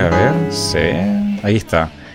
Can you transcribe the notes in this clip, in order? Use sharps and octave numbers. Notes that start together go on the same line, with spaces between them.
G2 E3 C#4 G#4 B5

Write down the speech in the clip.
A ver, sí. Ahí está.